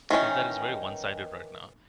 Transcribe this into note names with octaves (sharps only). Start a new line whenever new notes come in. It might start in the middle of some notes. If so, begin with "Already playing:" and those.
D#3 E3 C#4 D#4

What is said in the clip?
is that it's very one-sided right now.